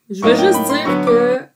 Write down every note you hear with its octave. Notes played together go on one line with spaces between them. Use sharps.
A2 F#3 A#3 D#4 C#6
G5
B5
C6
D3 F#3 B3 C#6
D6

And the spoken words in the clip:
Je veux juste dire que